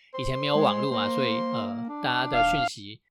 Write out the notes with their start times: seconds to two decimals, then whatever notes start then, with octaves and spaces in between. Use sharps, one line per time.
0.14 C5
0.55 G#3
0.91 A#3 C5
1.88 D4
2.33 D#1 F5